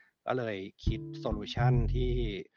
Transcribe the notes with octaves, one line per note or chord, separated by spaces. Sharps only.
D3 E4
B3
C3
F1